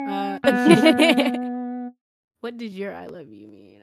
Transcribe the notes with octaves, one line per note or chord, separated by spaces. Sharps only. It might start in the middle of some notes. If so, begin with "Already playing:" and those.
Already playing: C#4
B3